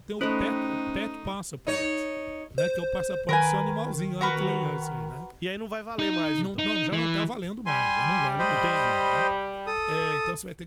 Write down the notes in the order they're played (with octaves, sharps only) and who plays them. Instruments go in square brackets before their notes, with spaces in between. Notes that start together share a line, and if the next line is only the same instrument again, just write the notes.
[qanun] A3 D#5 B5 [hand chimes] C#4 C5 [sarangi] D#4
[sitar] D#4 C#5
[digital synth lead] C5
[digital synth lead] D#3 [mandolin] A#4 B4 G#5
[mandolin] F#4 A#4 B4
[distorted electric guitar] D#4
D#4
E3
[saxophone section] G3 [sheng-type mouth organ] G#5 C6
[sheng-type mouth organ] C5 D#5 B5
A4 D#6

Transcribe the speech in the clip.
tem o Pet, o pet Passport, né? Que é o passaporte do seu animalzinho. Olha que hum. legal isso aí, né? E aí não vai valer mais, não, então. Não, já não está valendo mais, já não vale mais. Entendi. Né? É, então você vai ter